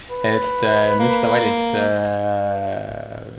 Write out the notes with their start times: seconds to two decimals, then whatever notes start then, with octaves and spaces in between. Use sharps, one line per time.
0.10 B4
0.99 A#3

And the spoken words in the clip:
et äh, miks ta valis äh,,